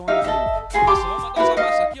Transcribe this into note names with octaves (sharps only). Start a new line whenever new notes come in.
D#4 G4 E5 F5
A4 D#5 E5
F#4 G#4 C6
G4 A5 C6 D6
E4 F#4 A#4 B4
D#4 D#5 F5